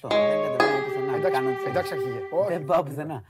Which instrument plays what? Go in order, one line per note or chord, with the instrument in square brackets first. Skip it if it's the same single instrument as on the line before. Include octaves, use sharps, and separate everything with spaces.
[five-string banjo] G#3 [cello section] C#5
[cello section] G4 [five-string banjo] G#4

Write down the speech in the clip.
σωστό. Δεν κατεβαίνω εγώ πουθενά. Εντάξει, κάνω ό,τι εντάξει, θέλεις. αρχηγέ. Όχι, Δεν πάω πάμε, πουθενά.